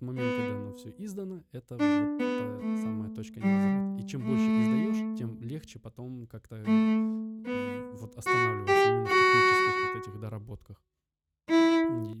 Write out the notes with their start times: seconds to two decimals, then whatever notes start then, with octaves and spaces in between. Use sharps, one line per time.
0.18 B3
1.79 D4
2.20 B3
2.60 A3
3.42 G3
4.23 A3
6.65 A3
7.46 B3
8.27 F#4
8.67 G4
9.08 F#4
11.50 E4